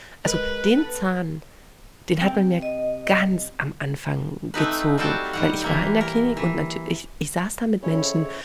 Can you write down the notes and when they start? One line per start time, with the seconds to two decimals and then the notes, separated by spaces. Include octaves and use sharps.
0.24 G#3 A#4 B4 D#5
0.77 B3 A4
2.21 C3 C4 G5
2.62 D#5
4.54 A3 C4 D#4 B4
4.98 G3 C4 F4 F#4 G5 A5
5.33 D#3 G3 F#5
5.62 E3 A#3 C4
6.01 A#4
6.37 E3
7.83 F2 C#4 E4 G#4 C#5